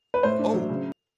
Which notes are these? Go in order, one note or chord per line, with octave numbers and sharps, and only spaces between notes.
B4
A2 C5
D4
F#3
C#3